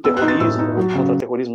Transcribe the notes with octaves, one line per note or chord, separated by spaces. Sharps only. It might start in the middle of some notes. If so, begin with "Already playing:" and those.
B3 E6
F#6
D#4
A6
A2 E6
D#4
F#3
C#3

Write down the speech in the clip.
Terrorismo e Contra-Terrorismo